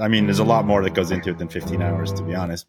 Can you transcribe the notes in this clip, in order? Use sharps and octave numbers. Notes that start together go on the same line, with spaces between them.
D3 G3
E2
E2 G2